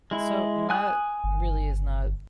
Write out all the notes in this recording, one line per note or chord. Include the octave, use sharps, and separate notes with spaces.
G#3 E4
G#5 D#6 F#6
G1